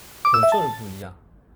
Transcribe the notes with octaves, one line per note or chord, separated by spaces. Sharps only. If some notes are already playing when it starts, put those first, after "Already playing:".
D6
E6
E5
A5